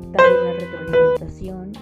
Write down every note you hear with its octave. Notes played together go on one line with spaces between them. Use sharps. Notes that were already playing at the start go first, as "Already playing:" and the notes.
C5
B4
B4